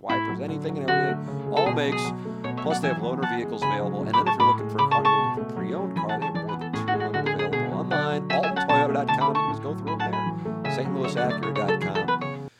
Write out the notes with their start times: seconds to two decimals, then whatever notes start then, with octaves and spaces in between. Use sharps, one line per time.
0.09 A2 E4
0.29 F#3
0.48 D3
0.69 F#3
0.88 D3 F#4
1.08 A3
1.28 C#3
1.46 G#3
1.57 A4
1.66 B2 G#4
1.86 F#3
1.92 G#4
2.05 F#3
2.25 A3
2.44 B2 C#5
2.57 C#5 E5
2.64 F#3
2.70 D5 F#5
2.83 E3 E5 G#5
3.03 B3
3.22 E3 F#5 A5
3.42 G#3
3.61 C#3 G#5 B5
3.81 F#3
4.01 A2
4.13 B5 D6
4.20 G#3
4.26 A5 C#6
4.40 A2 B5 D6
4.59 G#3
4.78 C#3 B5 D6
4.91 A5 C#6
4.98 G#3
5.05 A5 C#6
5.18 B2
5.37 A3
5.57 F#3
5.76 C#4
5.96 E3 G#5 B5
6.09 F#5 A5
6.15 G#3
6.22 A5 C#6
6.34 E3 D5
6.49 B4
6.54 B3
6.61 A4
6.73 A2 G#4
6.88 F#4
6.94 G#3
7.00 F#4
7.14 D3 F#4
7.26 G#4
7.33 G#3
7.39 G#4
7.52 B2 G#4
7.72 F#3
7.91 D3 D5 F#5
8.11 F#3
8.30 F#3 E5 G#5
8.43 E5 G#5
8.50 C#4
8.56 F#5 A5
8.69 B2 A5 C#6
8.89 A3
9.08 D3 A5 C#6
9.21 B5 D6
9.28 A3
9.35 A5 C#6
9.48 A2
9.68 F#3
9.86 A2 G#5 B5
9.99 F#5 A5
10.06 F#3
10.13 G#5 B5
10.26 E3
10.45 A3
10.64 C#3 E5 G#5
10.85 F#3
11.04 D3 C#5 E5
11.17 D5 F#5
11.24 A3
11.30 D5
11.43 C#3 C#5
11.56 C#5
11.63 F#3
11.68 A4
11.81 E3 G#4
11.95 A4
12.02 B3
12.08 B4
12.21 C#3 C#5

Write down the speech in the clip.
wipers, anything and everything. All makes Plus, they have loaner vehicles available. And then if you're looking for a car and you're looking for a pre-owned car, they have more than 200 available online. AltonToyota.com. You can just go through them there. StLouisAcura.com.